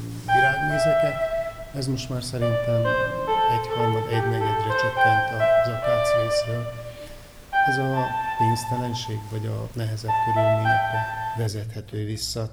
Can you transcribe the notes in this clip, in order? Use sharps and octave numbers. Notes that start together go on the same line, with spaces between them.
G5
E5
D5
C5
A4
A4
G4
A4
C5
G5
E5
D5
G5
A5
A5
E5
G5
A5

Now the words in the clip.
virágmézeket. Ez most már szerintem egyharmad, egynegyedre csökkent az akác részről. Ez a pénztelenség, vagy a nehezebb körülményekre vezethető vissza.